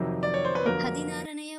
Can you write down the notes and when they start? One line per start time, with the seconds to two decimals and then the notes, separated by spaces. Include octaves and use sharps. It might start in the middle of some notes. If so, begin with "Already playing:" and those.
Already playing: F2 C3 D#3 F#3
0.23 D5
0.34 C#5
0.45 C5
0.55 B4
0.65 F2 D3 F#3 A#3 A#4